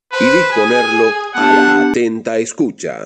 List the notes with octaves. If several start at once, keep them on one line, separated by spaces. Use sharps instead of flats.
B4 C5
G#4 G#5
B3 D4 G4 F#5 A5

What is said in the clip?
y disponerlo a la atenta escucha.